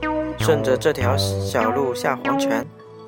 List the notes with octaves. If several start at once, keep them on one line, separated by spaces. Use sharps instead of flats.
D#4
A2
G2
B3
C#4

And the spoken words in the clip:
顺着这条小路下黄泉，